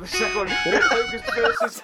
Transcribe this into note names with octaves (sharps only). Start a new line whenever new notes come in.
F#4 D#6
F#5 G#5
F#5
D#5